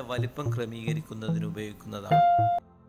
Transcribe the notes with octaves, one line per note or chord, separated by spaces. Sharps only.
A#2
A#2
D#3
E3
D#3 F5
A2